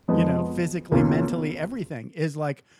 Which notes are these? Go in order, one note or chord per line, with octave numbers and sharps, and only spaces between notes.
F2 F3 G#3 B3
C#2 B2 A#3 C#4 F4